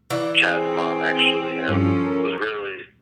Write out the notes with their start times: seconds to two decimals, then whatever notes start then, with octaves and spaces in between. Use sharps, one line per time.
0.10 E3 D5
0.41 C4 G#4
1.68 G2 F3 C#4 A4
2.05 A#4